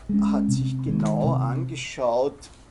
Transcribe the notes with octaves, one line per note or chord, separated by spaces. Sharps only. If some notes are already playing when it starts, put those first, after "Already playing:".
G#3 C#4
C3
D#3 G#3
C3